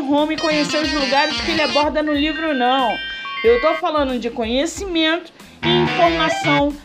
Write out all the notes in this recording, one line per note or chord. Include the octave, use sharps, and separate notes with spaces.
D#5
F3
C4
D#4
G3
G5
A#3
G#2
G#4
F4
A#6
F7
G6
G6
G7
D7
G6
C#6
C7
B6
D#6
D#2
D#3 B3
E3 E4
E5 G5
D3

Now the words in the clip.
Roma e conhecer os lugares que ele aborda no livro, não. Eu estou falando de conhecimento e informação